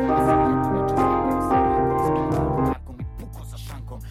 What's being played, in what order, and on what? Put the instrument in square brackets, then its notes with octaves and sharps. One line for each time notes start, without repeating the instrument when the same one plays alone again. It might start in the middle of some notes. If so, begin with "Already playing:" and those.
Already playing: [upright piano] C4 [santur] A#4
[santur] D#4 G4
[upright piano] C3
[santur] D#4 G4
[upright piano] C3
G3
[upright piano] C4 [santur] F4 G#4
[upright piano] C4
[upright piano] C4 [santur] G4 A#4
[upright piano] C3 [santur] A#4
[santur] C5
[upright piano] D#3 [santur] A#4 C#5
[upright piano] C#2
[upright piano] C3 [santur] G#4 C5